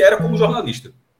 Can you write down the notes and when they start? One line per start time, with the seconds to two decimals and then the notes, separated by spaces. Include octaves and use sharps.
0.19 E3